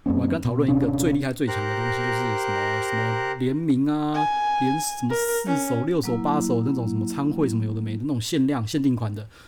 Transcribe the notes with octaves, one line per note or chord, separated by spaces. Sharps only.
F#2 A#3 C4 C#4
B2
D#1 C3 C#4 D4
G4 A#4 C5 A#5 F#6
G#5
A#4
C#4
F#3 A#3 E4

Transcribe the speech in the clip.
我还跟他讨论一个最厉害、最强的东西，就是什么什么联名啊，连什么四手、六手、八手那种什么餐会什么有的没的那种限量、限定款的，